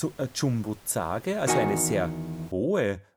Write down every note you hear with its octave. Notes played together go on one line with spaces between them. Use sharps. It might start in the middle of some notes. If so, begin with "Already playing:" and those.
E2 D#3 F#4 D#5 G#5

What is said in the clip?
äh, Jumbo-Zage, also eine sehr hohe